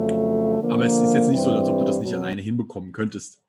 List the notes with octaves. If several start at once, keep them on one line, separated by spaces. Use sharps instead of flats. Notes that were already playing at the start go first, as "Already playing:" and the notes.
Already playing: F2 C#3 F#3 A3
D3 F3 A#3
G2 E3 G3 C4
B2 F#3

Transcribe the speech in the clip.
aber es ist jetzt nicht so, als ob du das nicht alleine hinbekommen könntest.